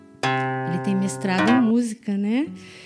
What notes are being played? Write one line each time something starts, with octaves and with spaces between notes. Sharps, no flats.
C3
G#2
A2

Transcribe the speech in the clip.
Ele tem mestrado em música, né?